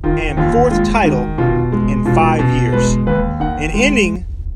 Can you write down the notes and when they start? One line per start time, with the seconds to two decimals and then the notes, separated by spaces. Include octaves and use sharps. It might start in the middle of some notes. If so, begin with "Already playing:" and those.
0.04 D#3 F4
0.37 D#2 F4
0.71 G#3 F4
1.04 D#3 F#4
1.38 B2 F4
1.72 G#3
2.06 B2 F4
2.39 B2
2.73 G#3 B4
3.07 D#2 B4
3.40 D#3 F#5
3.74 G#3